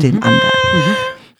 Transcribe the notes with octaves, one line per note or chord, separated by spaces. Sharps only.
C5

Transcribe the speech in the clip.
dem anderen. Mhm.